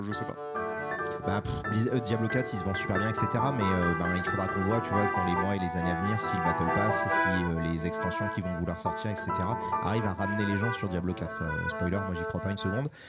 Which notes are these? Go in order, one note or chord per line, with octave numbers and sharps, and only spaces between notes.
D3 E6 A6
D3
A3 D6 G6
D3
A6
D3 D6 G6
D3
D3
D3 E6 A6
D3
A3
D3 G6 B6
G4
A3 G6 B6
G4 E6 A6
D3 B5 E6
A3 A5 D6
G4 B5 E6
E3 D6 G6
G4 G6 B6
G6
G4 E6 A6
E6
E3 D6 G6
B3 B5 E6
G4 G5 B5
B3 G5 B5
B3 A5 D6
B3
E3
G4
B3 B5 E6
E3 A5 D6
G4 E5 A5
E4 D5 G5
B4 G5 B5
A3
A3
A3
E4
A3
A3
A3
A3 A5 D6
A3
G6
A3 B5 E6
A3 A5
B5
A3 A5 D6
E4
E4
B4
G4
A2
A2
A3
B4
A3
A3
A3
A3
A3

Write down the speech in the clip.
je sais pas. Bah, euh, Diablo 4, il se vend super bien, etc. Mais euh, ben, il faudra qu'on voit, tu vois, dans les mois et les années à venir, si le Battle Pass, si euh, les extensions qui vont vouloir sortir, etc., arrivent à ramener les gens sur Diablo 4. Euh, spoiler, moi, j'y crois pas une seconde.